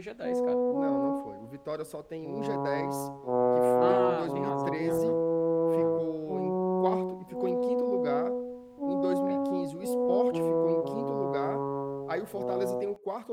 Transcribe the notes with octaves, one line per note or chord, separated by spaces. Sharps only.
B3
C#4
C#3
B2
C#3
E3
F#3
B3
C#4
B3
E3
C#3
B2